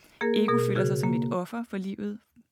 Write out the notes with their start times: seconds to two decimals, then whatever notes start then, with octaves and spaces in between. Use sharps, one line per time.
0.21 A#3 G#4 A#4
0.48 B2 G#4 A#4
0.76 C#3 F#4 G#4
1.03 A#3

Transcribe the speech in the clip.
Ego føler sig som et offer for livet